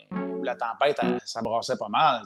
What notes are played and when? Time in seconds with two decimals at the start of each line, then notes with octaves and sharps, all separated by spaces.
0.11 F#3 A3 C#4
1.02 B2 F#3 B3